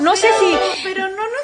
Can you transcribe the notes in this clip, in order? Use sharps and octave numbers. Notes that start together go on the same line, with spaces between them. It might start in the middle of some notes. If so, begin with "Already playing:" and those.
A4 E5 A5
B4 D5 F#5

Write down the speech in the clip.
No, sé pero- si... Pero no